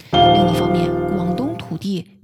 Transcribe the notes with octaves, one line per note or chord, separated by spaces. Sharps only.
D#1 F3 F4 F5 G7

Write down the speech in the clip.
另一方面，广东土地。